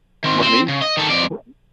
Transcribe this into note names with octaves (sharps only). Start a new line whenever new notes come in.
D#3 C4
C4 C5
C#3
D#5
D#3 A4
F2 D5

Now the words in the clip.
Money.